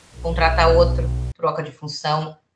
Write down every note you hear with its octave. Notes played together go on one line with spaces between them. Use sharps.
B1